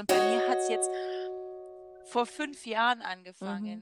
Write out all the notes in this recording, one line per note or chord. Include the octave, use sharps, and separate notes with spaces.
F#4 C#5 D#5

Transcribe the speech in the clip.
Und bei mir hat es jetzt vor fünf Jahren angefangen.